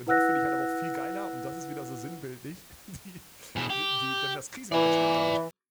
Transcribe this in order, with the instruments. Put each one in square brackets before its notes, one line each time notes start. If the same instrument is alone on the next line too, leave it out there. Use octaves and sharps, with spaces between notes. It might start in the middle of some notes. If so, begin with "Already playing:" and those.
[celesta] E4 B4 F#5 E6 F#6 A#6
[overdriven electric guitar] E2 B2
G4
[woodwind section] E3 [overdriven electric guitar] D5 G#5